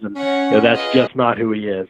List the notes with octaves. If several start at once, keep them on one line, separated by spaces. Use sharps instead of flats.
C#4 C#5 F#5
F4 G#4 B4 D#5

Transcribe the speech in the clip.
And you know that's just not who he is.